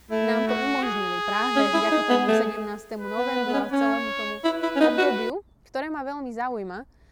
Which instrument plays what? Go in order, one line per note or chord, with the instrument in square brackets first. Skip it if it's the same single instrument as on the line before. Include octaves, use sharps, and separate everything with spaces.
[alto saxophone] A3 [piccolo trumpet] E4
[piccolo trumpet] F#4
G#4
[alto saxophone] C#4
E4
D#4
B3
A3
[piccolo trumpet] B4
[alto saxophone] B3
B3
B3
C#4
[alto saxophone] C#4 [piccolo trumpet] C#5
[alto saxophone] E4 [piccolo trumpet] B4
[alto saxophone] E4
C#4
D#4
F#4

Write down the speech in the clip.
nám to umožnili práve vďaka tomu 17. novembru a celému tomu obdobiu, ktoré ma veľmi zaujíma,